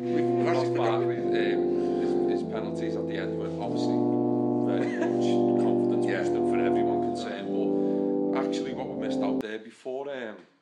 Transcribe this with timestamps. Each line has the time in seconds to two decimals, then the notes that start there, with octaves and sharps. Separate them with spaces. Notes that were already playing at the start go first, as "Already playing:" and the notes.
Already playing: B2 B3 F4
1.14 E2 D3 G3 C4 F4
2.38 F2 E3 A3
3.63 B2 A3 D4 F4
4.88 B2 G3 B3 D4 F4
6.13 E2 B2 B3 D4 F4
7.38 A2 E3 G3 B3 D4
8.63 D2 C3 G3 C4